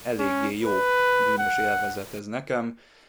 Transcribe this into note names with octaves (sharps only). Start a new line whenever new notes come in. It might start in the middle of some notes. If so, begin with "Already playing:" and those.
C#4
B4
F#5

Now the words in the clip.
Eléggé jó bűnös élvezet ez nekem.